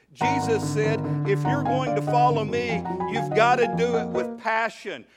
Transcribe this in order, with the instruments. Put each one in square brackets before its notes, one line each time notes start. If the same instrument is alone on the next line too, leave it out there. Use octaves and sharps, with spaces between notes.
[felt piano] G#1 F#5 A#5
G#1
D3
G#1
D3
D3
G#1 F#5 A#5
D3 F5 G#5
D3 D5 F5
D3 D#5 F#5
G#1
F#2
F2 F5 G#5
F#5 A#5
F#3
G#5 B5
D3
F5 G#5
F#3 D#5 F#5
A#3
F5 G#5
F2
A#3 D#5 F#5
A#3 B4 D#5